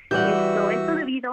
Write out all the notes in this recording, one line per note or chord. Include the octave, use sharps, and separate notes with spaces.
E3 G3 F#4 G4 D5 E5 F#5 G6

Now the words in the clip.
Esto, esto debido